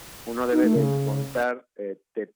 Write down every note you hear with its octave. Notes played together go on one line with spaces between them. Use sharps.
D#4
A3
C#3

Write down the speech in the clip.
uno debe de contar, eh,